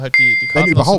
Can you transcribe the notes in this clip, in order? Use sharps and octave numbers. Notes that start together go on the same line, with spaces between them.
C7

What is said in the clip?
halt die, die Karten überhaupt.